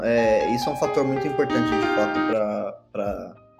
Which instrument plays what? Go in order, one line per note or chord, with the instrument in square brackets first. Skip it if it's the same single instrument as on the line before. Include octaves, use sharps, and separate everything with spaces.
[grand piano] G#5
G#5
G5
G#4
G4
D#4
G4
F4
D#4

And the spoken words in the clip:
é, isso é um fator muito importante, de fato, para